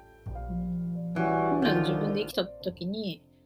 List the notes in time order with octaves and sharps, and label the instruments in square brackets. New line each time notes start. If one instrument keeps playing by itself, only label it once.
[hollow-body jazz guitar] E3 [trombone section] G3 C#4 F#4
[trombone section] C2 D3 [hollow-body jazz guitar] D#3 F4